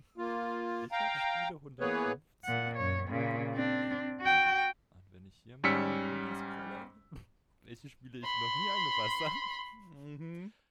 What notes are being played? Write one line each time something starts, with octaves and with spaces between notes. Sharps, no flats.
A#3 F4
F5 G5 A#5
E3 A#3 B3 G#4 B4 C#5
A#2 F#5
F#2 C#5
A#2 C#3
C4 D4
F#4 G5
G#2 G3 C#4 E6 B6 C#7
B5 C6